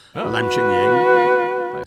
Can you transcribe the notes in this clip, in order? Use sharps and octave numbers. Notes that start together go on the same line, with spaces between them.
F#4 B4